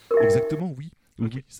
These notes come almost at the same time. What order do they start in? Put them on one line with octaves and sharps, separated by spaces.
A#4 G4 E5 D#4 G5